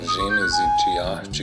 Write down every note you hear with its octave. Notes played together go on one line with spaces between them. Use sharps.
D#6
C#6
G6
F#6
G#5